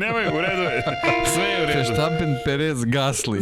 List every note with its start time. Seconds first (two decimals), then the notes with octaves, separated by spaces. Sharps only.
0.24 D#5 F5
1.03 E4 F4 A#4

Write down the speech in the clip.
Nemoj, u redu je. Sve je u redu. Verstappen, Perez, Gasly.